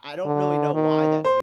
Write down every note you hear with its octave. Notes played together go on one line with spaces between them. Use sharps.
D3
D#3
C5